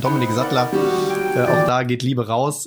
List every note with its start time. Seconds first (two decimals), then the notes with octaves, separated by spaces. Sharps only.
0.04 B3 C4 D#4
0.40 A#4 D5 F#5
0.73 G3 D#4 F#4 G4
1.10 F#3 G5
1.47 E3 D5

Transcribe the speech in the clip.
Dominik Sattler äh, auch da geht Liebe raus.